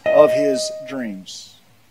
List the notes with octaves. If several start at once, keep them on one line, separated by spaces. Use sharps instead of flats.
D#5